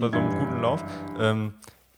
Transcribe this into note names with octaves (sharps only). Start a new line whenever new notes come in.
F#1 G2 E3 G3 E5 G#6